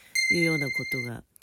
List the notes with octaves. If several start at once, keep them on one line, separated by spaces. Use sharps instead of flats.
C7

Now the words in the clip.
いうようなことが